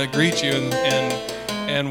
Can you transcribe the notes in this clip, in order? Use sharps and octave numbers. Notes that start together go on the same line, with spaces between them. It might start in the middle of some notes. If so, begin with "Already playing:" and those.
Already playing: C3
A3
E3
D4
C4
A3
A3
E2
G#3